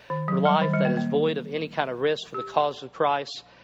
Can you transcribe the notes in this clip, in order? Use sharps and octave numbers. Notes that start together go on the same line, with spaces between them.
D#3
F#3
G3
D#3
G3
A#3
A#3
G4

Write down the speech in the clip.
life that is void of any kind of risk for the cause of Christ.